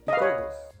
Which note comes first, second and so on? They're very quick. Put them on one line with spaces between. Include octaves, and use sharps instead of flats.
D#5 F5 B4 C#5